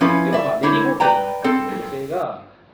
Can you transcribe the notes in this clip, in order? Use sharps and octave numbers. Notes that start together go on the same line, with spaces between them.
F3 C#4 E4 B4
D5 E5
D3 E4 C5 C#5
B4 D5 G5 A#5
C4 A4